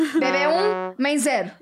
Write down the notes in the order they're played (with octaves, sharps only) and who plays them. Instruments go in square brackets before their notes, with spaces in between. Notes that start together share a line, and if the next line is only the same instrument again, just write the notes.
[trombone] F#3
F#3